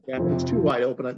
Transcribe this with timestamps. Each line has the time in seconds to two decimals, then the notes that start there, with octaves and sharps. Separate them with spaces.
0.17 F2 C3 F3 C4
0.53 C3 F3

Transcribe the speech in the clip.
Yeah, and it's too wide open.